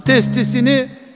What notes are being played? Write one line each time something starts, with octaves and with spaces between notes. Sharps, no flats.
C#3 G#3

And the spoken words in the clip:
testisini